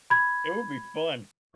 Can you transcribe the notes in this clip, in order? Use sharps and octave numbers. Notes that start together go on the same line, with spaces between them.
B5 G#6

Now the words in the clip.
it would be fun.